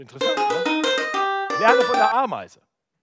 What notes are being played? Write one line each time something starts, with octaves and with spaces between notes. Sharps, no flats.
C5
G#4
B4
D#4
C5
D#5
G4
D5
B4
D5
G5